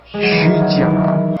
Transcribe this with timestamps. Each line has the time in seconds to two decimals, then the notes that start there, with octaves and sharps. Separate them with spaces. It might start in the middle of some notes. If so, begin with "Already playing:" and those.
0.14 G#3
0.23 F#3
0.31 E3
0.40 D#3
0.60 F#3
0.81 E3
0.90 D#3
1.00 E3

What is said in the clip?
虚假。